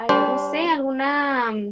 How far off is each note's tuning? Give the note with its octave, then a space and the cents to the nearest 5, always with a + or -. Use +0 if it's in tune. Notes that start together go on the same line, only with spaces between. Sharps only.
G3 +0 D4 -40 C5 +0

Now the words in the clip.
no sé, alguna,